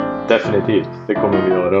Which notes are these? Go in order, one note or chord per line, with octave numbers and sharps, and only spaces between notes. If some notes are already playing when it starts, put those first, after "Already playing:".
Already playing: A#1 A2 E3 G#3 C4 D4
F2 C3 F3 A3
D2 C3 F3 A3 D4 E4
D#4 F4
E4 F#4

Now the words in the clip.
Definitivt, det kommer vi göra.